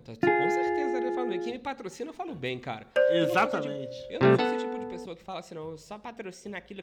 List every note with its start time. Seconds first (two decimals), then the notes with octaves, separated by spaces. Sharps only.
0.23 F4 G#4
2.96 C5 D5
4.21 C3 G3 A3
4.39 B3 A4 F#5